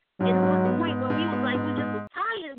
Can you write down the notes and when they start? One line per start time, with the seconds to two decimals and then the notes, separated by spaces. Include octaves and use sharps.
0.20 G#2 F#3
0.43 G#2
0.65 B3
0.87 G#2
1.10 G#2
1.32 B3
1.54 G#2
1.77 G#2